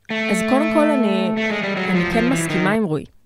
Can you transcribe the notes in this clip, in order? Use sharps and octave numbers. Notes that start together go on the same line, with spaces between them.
A3
A3
G#3
G3
F#3
F3
F3
E3
D#3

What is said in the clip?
אז קודם כל, אני, אני כן מסכימה עם רועי.